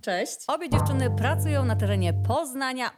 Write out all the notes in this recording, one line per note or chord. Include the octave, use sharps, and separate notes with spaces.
G2 D3 F3 G3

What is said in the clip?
Cześć. Obie dziewczyny pracują na terenie Poznania,